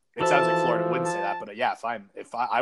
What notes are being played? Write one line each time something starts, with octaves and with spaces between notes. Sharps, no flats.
E3 F3 F#4 A4 C5 E5 A5
A5